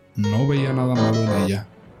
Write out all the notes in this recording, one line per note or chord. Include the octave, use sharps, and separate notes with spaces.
A#4
A#1
A1 E2 A2 G3 D#4
D#5 E5
A1 F2 G#2